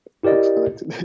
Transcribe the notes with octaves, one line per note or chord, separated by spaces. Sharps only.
E4 G4 A#4 D5 D#5